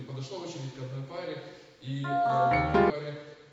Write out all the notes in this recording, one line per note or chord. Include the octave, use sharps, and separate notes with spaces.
F4
A3 A#3
D#2 C#7
G3 G#3 F4